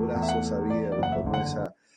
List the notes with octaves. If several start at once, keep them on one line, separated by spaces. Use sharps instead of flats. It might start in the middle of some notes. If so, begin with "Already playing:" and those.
Already playing: E2 E3 A3
E2
E5
F#5
A3
E2 D5
D5
F#1 F#5
E5
D3
F#5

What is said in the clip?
brazos abiertos, ¿no? Esa,